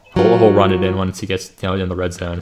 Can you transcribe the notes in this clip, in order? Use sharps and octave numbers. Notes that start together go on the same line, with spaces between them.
F#3 F4